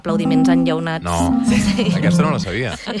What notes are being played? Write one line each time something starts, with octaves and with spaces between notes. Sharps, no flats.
G#3
C4
C4
A#3
G#3
G3
F3
D#3
F3
F3
G3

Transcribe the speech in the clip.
aplaudiments enllaunats. No, Sí, sí. aquesta no la sabia.